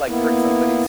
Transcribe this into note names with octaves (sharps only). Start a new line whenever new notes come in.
A#3 B3 E4